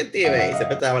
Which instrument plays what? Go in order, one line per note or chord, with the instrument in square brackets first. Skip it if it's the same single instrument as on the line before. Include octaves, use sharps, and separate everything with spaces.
[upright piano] F#2 C#3 F3 E5 F#5
E5 F#5
D#5 F5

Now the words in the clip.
en Tibes, y siempre estaba